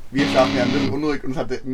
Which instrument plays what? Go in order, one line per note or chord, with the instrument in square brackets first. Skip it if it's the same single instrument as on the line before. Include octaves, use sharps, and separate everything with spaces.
[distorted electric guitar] G#2 C#4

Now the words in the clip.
Wir schlafen ja ein bisschen unruhig und es hat